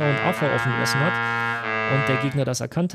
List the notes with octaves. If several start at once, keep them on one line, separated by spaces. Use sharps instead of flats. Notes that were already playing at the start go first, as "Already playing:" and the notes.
Already playing: A2
A#2
A#2
A2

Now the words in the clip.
und AV offen gelassen hat und der Gegner das erkannt